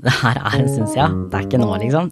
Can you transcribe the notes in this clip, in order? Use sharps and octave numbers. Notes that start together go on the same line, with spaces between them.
C#3
D#4
F#2
G2
G#3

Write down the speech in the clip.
Det her er en stund siden. Det er ikke nå, liksom.